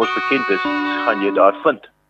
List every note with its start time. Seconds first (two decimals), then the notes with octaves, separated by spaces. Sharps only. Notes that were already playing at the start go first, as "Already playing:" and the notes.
0.02 F#4 C#6 D#6 D7
0.65 D4 B5